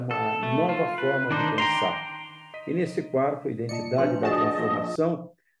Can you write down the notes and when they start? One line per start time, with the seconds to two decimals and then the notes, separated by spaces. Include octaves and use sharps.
0.11 A4
0.43 A3
0.69 F4
0.98 B4
1.31 D#3 D4 D#4 C5
1.58 G5 A#5 C6
2.54 D#5 B6 D#7
3.69 A#2 D5 D#5 A5 C#7
3.98 F3 D4 B4 C6
4.23 F4 F#4 G#4 D5 D#5 A5
4.57 A#2 F3 D#6